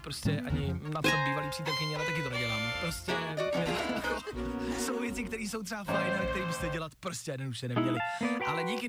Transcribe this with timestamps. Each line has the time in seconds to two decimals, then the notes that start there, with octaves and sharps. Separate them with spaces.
0.25 A2 D#3 G3 C#4
0.38 B3
0.50 D#2 D#3 B3
0.63 F2 F3
1.04 C5 G#5 A#5
1.65 C6
1.97 B4
2.32 D5 C6
3.08 G#3 A#3 E4 F#4 G#4
3.37 F#4 D5 D#5
3.53 G#3 B3 C#4 D#4
3.66 A2 F3 A#3 F4 G#4
3.78 D3 D#3 G#3 B3 E4 F5
4.04 G#3 D#4 B4 C5
4.33 A#3 B3 C#4 F#4 A#4
5.88 A1 C5
7.76 G#3 D#4 E4
7.97 F5 A5
8.21 A#3 B3 D5
8.40 F#4 B4 G5 A#5 C6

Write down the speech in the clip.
prostě ani napsat bývalý přítelkyni, ale taky to nedělám. Prostě jako, jsou věci, které jsou třeba fajn, ale které byste dělat prostě jednoduše neměli. Ale díky